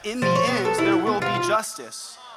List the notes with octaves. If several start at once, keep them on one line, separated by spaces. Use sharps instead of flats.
F3
C#5
B3
A4
E4
F#5
B3
F4
F4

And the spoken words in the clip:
in the end, there will be justice